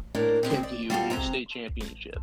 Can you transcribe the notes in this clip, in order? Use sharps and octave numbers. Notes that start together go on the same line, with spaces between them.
A2 A#3 D4 A#4
C3 G#3 C4
D5
G3 F4 F#4 A4
C3 G#3 C4 A#5